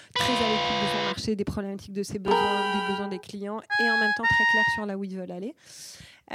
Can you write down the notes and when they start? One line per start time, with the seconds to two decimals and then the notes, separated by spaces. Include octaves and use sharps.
0.16 F4 B4
2.28 B3 G#4 A#4 G5 B5 F6
3.71 G#5
4.24 A#5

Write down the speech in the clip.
très à l'écoute de son marché, des problématiques de ses besoins, des besoins des clients, et en même temps très clair sur là où ils veulent aller.